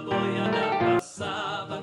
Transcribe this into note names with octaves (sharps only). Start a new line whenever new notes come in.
A#2 G3 G4
A3
A#4
A4
G4
A#2 F3 F4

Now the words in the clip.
boiada passava,